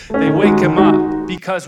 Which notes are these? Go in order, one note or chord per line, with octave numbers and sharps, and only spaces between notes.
A3 C#4
D#3
G#3 D#4 F#4
D#3
G#3 D#4 F#4